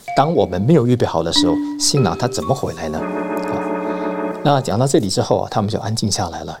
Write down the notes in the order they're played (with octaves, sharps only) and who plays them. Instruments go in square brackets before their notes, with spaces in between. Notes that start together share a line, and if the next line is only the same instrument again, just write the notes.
[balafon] F5
D4
G4
C#6
[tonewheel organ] F#3 A3 D4 D#4 G#4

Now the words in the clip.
当我们没有预备好的时候，新郎他怎么回来呢？啊，那讲到这里之后啊，他们就安静下来了。